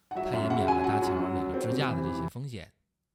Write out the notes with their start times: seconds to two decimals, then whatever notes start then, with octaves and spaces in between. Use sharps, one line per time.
0.11 F#5
0.15 F#3 E5
0.33 F#2 E5
0.50 C#3 F#5
0.67 F#3 G#5
0.84 F#3 F#5
1.02 F#2
1.19 F#3
1.36 F#3
1.54 C4
1.70 C3
1.88 E3
2.05 E3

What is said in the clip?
他也免了搭桥、免了支架的这些风险。